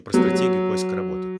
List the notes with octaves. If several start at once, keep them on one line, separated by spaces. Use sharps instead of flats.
F#3